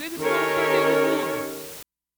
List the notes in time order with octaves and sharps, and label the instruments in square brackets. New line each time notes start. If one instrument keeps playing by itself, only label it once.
[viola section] D#3 C#4 G4 A4 A#4 C#5